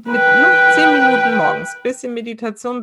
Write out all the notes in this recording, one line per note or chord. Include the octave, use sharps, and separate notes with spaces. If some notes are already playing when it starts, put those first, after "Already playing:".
B4 G5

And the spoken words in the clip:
mit ne, zehn Minuten morgens, bisschen Meditation,